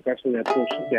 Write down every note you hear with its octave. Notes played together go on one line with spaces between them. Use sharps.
F3 F4 G#4 E5
D3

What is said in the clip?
caso de acoso, de